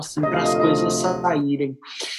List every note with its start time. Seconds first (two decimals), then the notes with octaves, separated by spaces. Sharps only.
0.23 D2 C3 F3 A3 D#5
0.34 F5
0.45 D#5
0.60 D#5